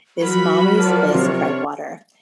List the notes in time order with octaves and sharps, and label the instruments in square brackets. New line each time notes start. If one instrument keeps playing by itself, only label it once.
[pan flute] F#3 [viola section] F#4 B5 [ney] A#4
[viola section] F3 F#4 D5 [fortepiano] A5
[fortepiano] C3 [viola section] D4 C#5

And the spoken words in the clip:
is Mommy's Bliss Gripe Water.